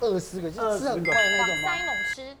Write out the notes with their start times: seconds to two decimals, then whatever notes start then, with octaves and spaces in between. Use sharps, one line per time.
1.05 C7
1.12 G#6
1.19 F#7
1.25 C7